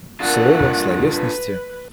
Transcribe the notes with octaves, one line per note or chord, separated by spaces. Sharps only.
D4 F4 A4 A#4 F#5
B4